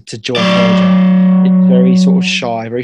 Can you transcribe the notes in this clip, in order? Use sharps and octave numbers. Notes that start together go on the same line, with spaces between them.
F#3 D5